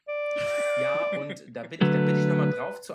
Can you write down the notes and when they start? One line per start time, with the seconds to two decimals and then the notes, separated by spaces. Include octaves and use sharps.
0.08 D5
1.81 D3 F#3 A3 B4